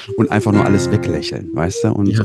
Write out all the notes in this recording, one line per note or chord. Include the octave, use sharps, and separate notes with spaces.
G4
A4
G4
F4
F2 C3 F3 C4
E4
G4
A#4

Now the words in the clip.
und einfach nur alles weglächeln, weißt du? Und, Ja.